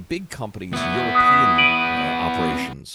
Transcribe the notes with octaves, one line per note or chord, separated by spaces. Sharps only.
B3 E4
D#6 F#6 B6
D7 D#7 F#7